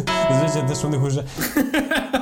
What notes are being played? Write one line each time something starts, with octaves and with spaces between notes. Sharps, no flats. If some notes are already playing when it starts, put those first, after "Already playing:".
F#3 E4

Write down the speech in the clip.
Звичайно, те, що в них вже.